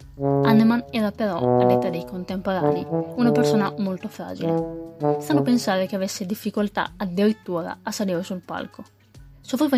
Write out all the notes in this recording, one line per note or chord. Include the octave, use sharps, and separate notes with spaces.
C#3
B2
D3
E3
D3
E3
D3
C#3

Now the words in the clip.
Hanneman era però, all'età dei contemporanei, una persona molto fragile. stanno a pensare che avesse difficoltà addirittura a salire sul palco. Soffriva